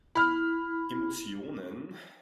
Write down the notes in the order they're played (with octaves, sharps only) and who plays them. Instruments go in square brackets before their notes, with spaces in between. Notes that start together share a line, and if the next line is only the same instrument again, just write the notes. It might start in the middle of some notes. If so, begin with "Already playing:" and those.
[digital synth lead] E4 [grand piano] B5 F6